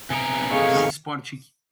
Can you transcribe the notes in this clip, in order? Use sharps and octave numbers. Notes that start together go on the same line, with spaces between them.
C3 B3 G#5 A#5 C#7 D7
G#4 A4 D#5 F5 C#6